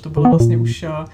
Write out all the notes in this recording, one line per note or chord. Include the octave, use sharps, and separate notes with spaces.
D3
B3
E3
A#2